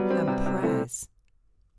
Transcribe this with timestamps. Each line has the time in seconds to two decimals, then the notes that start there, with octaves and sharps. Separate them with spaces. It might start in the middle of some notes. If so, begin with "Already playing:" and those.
Already playing: F#3 G3 B3
0.10 C4
0.27 C3
0.46 C3
0.62 A3 C4 E4